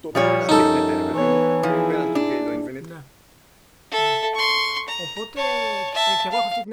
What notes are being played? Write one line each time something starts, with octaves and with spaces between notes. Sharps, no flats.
A#2 F3 G3 C#5
F#2 D#4 A4
E3 B3 C#5
F3 E4 G#4
D4
A4 E5
C6 C#6
A#5
C#5 A5
E5 A5
F5